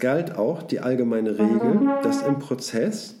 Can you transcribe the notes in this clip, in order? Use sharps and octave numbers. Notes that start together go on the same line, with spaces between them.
G#3
G#3
A#3
G#3
C#4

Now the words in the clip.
galt auch die allgemeine Regel, dass im Prozess